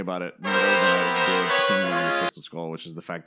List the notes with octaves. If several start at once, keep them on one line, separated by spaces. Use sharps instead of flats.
B3 E4 G4 A#4 C5
A#4 C5
B4 C#5
G#3 C#4 F4